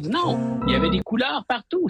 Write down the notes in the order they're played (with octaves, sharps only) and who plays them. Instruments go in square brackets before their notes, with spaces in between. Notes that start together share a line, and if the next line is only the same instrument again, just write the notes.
[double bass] C3 A#3
[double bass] C2 [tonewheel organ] B3 B5 E6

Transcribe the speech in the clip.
Non, il y avait des couleurs partout.